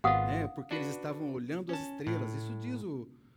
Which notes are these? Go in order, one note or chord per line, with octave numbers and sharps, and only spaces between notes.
G#1 B3 F4 F5 F#5 D#6
D4 F#4 B4
C#4 A5
A2